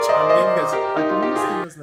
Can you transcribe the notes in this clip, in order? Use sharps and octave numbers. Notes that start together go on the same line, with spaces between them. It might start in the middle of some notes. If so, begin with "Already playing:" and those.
Already playing: F4 G#4 A#4 D5
C5 D#5
C5 D#5
G4 A#4
D#4
F4
G4
F4 G#4